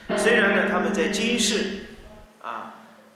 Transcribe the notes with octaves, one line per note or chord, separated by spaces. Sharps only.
G3 A3 F4 G4 D#5 E5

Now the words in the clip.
虽然呢，他们在今世啊